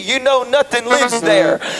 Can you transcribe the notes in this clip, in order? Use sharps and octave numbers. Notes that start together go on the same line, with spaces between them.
B3
B3
A#3
E3